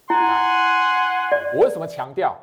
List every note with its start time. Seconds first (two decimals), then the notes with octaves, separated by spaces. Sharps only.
0.10 E4 F#5 G#5 C6
1.32 D5